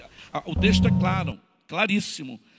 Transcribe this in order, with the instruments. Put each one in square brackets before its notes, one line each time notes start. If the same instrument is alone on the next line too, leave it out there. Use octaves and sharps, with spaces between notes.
[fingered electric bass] D#1 E2 [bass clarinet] F#3
[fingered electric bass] G2 C3 E3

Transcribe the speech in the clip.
o texto é claro, claríssimo.